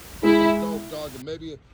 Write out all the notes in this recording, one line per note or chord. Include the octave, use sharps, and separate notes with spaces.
G#3 E4